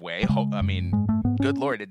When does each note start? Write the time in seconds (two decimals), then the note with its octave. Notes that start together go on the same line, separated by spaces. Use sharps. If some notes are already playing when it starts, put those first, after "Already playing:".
0.23 G3
0.29 C#3 G#3
0.61 F#2
0.92 G#2 G#3
1.09 A3
1.24 G#2 B3
1.40 C#4